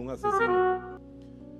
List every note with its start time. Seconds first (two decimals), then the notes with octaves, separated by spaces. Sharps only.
0.24 G#4
0.32 G4
0.40 A#4
0.47 F#4